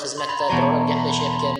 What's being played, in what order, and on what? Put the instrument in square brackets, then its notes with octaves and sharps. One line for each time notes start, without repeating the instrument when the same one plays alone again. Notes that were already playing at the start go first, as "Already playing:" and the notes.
[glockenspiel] C6
B5
A#5
[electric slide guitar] E2 B2 F#3 [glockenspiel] A5
[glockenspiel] B5
C6
B5
C6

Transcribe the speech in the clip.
xizmatda birovlar gaplashayotgan